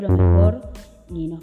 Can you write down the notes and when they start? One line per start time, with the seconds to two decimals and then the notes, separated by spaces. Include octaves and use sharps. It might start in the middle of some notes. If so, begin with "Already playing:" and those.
0.09 F#2
0.19 F#2
0.26 F2